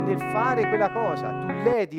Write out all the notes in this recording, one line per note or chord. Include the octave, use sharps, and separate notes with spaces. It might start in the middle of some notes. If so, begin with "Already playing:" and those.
Already playing: C#3 E3 B3
F#4
F#4
E4
F#4
C#3 G#3 C#4